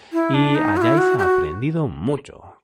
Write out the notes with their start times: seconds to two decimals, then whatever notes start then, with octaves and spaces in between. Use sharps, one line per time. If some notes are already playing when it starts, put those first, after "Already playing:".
0.13 E4
0.34 D4
0.55 D#4
0.77 F#4
0.82 E4
0.98 F#4
1.19 G4
1.23 F#4